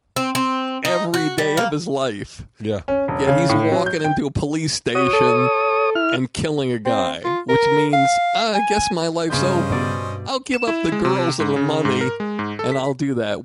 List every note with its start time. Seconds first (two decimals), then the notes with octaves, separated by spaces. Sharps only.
0.16 C4
0.35 C4
0.85 D#4
1.14 F#4
1.38 G3
1.57 A#3
2.88 C#4
3.08 E1
3.27 C#3
3.49 A2
3.72 F#3
3.86 G6
4.04 G5
4.95 F#4 C#5 D#6
5.13 A4
5.95 E4 F6
6.85 C4
7.24 F4
7.49 A#4
7.93 F5
8.55 G#5
9.30 G2 C#3 C#4 C5 D#5 G6
9.72 B2 D5
10.54 E7
10.67 E4
10.92 G#3
11.05 C3
11.40 G#2
11.56 C#3
11.85 G#2
12.01 A#4
12.20 G#3
12.39 G#2
12.59 A4
12.72 B6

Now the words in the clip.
every day of his life. Yeah. Yet he's walking into a police station and killing a guy, which means, "Ah, I guess my life's over. I'll give up the girls and the money and I'll do that.